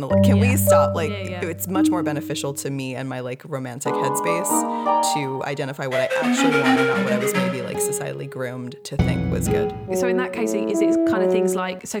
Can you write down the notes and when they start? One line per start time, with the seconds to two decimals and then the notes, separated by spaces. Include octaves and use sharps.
0.10 G2 G3 D5
0.67 D5 E6
1.75 D#4
3.86 G#3 B3 D4
4.27 D5
4.49 A#3 D#4 A#4
4.86 D5 G5 G#5 A#5
5.92 E5
6.10 C5
6.23 B3
6.37 C#4
6.51 A#4
6.64 C4
6.77 A#4
6.95 G3
7.06 G#3
7.21 G#4
7.34 F#3
7.74 G#4
8.99 B1 F2 E3 F#5
9.46 A2 G#4
9.89 F#3
10.34 A2
10.74 E4
11.14 F#3